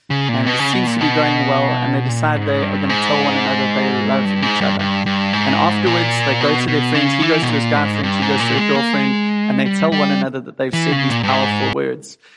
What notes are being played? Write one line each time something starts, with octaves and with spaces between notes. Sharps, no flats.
C#3
A#2
B2
C#3
B2
A#2
B2
A#2
G#2
G2
G#2
G2
G#2
G2
G2
G2
G#2
A#2
B2
B2
C#3
E3
B2
A#2
G#2
G2
G#2
A#2
G#3
A#3
G#3
G3
G3
E3
C#3
A#2
G2
G#2